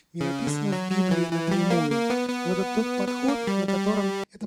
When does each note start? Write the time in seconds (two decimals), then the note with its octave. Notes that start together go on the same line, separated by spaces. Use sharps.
0.20 C#3
0.47 D3
0.72 F#3
0.92 F#3
1.11 E3
1.32 E3
1.51 G3
1.70 A#3
1.91 A#3
2.10 B3
2.29 B3
3.08 B3
3.28 A#3
3.47 G3
3.67 G3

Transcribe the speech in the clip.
не написано в Библии напрямую, но это тот подход, на котором это